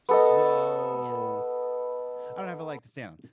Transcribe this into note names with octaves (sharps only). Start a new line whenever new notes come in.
B3 A4 D#5